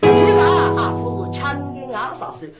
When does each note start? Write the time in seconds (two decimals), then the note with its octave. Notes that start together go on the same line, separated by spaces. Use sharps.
0.03 G2 B2 E3 B3 E4 G#4